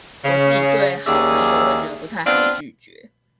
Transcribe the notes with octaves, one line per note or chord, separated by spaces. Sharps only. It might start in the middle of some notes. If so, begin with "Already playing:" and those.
C#3
D#2 C#4 G#4 D5 E5
B3 C4 D4 F4